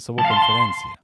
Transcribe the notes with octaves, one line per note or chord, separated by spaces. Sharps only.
A5
F5
C6
A5
C6